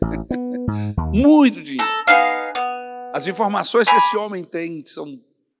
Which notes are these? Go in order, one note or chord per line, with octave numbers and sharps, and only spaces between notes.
A1
B3
G#2
D#2
A4 A#5
B3 D#4 G#4 F5
B3
G#5 A#5 B5 D6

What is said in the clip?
Muito dinheiro. As informações que esse homem tem são